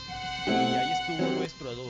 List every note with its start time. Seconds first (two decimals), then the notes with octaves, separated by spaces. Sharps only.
0.12 F#5
0.47 B2 A3 C4 E4 G4
1.19 F#3 C4 G4